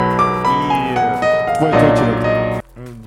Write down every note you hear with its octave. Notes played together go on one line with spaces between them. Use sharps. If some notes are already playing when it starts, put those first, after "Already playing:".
Already playing: B1 B2 F#3 B5
D6
B5
G#5
F#5
D#5
F5
F5
B1 A#2 F#3 D4 D#5
D5
D#5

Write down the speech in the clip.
И Твой, твой черед. э,